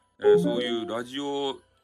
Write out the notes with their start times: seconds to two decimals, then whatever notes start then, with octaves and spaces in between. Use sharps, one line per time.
0.24 G#4
0.34 F3
0.44 D4
0.54 B3
0.64 F4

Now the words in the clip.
えー、そういうラジオ、